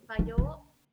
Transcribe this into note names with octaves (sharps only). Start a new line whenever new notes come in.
D#3
D3